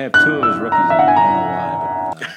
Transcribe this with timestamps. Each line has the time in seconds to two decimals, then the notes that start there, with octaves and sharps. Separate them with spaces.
0.14 F#6
0.43 E6
0.72 A#5
0.90 E5
0.99 F#5
1.08 G#5
1.16 A#5